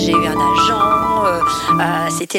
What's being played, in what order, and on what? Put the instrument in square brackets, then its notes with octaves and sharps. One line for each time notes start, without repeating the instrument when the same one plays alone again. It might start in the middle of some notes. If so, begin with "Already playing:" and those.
Already playing: [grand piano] B1 A2 A3 D4
D6
B5
E6
D6
D6
B5
D6
D6
E6
E3 D4 D6